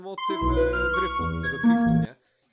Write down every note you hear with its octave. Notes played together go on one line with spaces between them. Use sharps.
C6
E4
B1
B4
F6
C#6
E2
G#6
A#3
A1